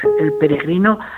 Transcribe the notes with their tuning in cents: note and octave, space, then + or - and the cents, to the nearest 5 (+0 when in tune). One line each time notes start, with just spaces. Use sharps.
G#4 +10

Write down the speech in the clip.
el, peregrino